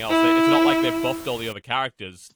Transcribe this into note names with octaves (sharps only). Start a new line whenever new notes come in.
E4